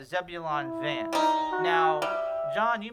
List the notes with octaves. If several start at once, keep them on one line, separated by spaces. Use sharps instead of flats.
E4
G3 D#4
F#4
G3 E5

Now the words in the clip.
Zebulon Vance. Now, John, you